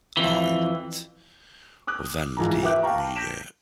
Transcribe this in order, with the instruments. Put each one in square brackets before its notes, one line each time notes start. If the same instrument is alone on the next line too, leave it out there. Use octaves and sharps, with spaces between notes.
[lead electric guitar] F2 E3
[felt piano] D6 D#6 F#6
G#2 E3 F4 A#5
G4 B4 E5 D6 F#6
F5 G5 A5 A#5 C#6
G6 A#6 B6 D7 E7